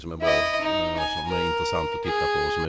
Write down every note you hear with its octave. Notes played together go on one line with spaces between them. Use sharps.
E4 D#5
D#4
G#5
A#4
G#4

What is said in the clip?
som är bra. Eh, som är intressant att titta på och som är